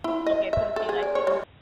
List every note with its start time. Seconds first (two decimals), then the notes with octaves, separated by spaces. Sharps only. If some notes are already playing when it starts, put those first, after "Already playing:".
0.04 E4
0.27 D#5
0.53 E5
0.76 A4
0.89 G#4
1.03 D5
1.15 C#5
1.27 G3